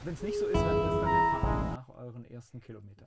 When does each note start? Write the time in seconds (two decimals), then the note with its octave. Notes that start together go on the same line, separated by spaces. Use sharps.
0.20 G#4
0.54 G1 F2 E3 E4
1.05 A#5
1.43 E1 A1 G#3